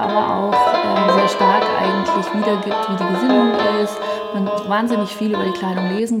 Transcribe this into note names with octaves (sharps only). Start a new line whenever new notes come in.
G#4
G#3 F4
B3 D4 B4
E5
F4 F5
G#3 E4 E5
C5
D4 D5
B3 D4 B4
A3 A4
D4 F4
E4
F4
D4
G#3 G#4
A3 D4 A4
F4
D4
G#3 G#4
G#4
G#3 A3 A4
G#3
G#3
G#3
D4 F4
D4